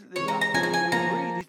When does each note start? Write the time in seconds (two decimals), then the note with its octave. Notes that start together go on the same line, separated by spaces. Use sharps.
0.16 C3 E3 G#3 C#5
0.28 A#5
0.41 A#5
0.54 F3 C4 F4 G#4 C#5 G#5
0.63 A#5
0.74 G#5
0.92 F3 A#3 F4 A#5